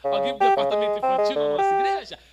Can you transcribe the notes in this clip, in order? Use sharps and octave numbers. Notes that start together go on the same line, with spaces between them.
C#3
G4
C#3
G#3
C4
G#3
D3
G4